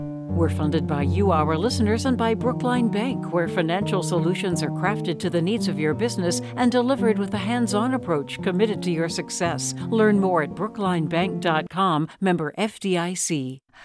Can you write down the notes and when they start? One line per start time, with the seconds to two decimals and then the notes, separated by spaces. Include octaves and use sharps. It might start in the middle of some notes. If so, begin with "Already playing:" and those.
Already playing: D3
0.29 F#2
0.63 F3
0.99 F#2
1.35 D3
1.69 F#2
2.05 F3
2.40 D#3
2.75 F#3
3.10 D#3
3.46 A3
3.81 D#3
4.16 F#3
4.52 D#3
4.87 A3
5.22 A#2
5.58 G3
5.92 A#2
6.28 B3
6.63 A#2
6.98 G3
7.33 A#2
7.69 B3
8.04 C3
8.39 F3
8.75 C#4
9.09 A#3
9.45 C3
9.80 F3
10.15 C#4
10.50 A#3
10.86 F3
11.21 A3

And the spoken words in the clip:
We're funded by you, our listeners, and by Brookline Bank, where financial solutions are crafted to the needs of your business and delivered with a hands on approach committed to your success. Learn more at brooklinebank.com, member FDIC.